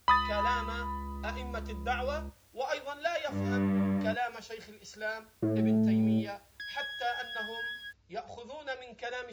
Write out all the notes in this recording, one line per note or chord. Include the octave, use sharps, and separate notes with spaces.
C#2 B5 D#6 A6
G2
A2
G#6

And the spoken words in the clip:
كلام أئمة الدعوة وأيضا لا يفهم كلام شيخ الإسلام ابن تيمية حتى أنهم يأخذون من كلام